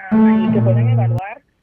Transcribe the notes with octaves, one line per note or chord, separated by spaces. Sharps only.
A3
A#2